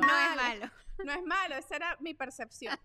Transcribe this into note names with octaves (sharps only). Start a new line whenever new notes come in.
C#6 A#6